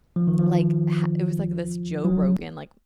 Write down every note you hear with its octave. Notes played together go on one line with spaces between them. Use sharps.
F3
D#3
F3
F#3